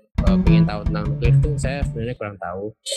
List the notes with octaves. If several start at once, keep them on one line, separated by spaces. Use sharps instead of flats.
E3
F#3
E3
E3
D3
C#3
D3
E3
D3